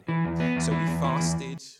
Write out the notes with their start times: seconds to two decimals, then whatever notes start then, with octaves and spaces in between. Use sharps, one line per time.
0.08 E3
0.25 E2
0.40 B3
0.56 E2
0.71 E3
0.87 E2
1.04 E3
1.19 E2